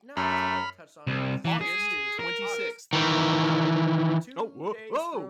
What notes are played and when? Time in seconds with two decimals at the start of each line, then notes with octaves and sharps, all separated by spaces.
0.17 F#2 A3 A#5 B5 F6
1.07 C2
1.45 E3
1.61 G#4
2.19 A#4
2.93 D#3 E3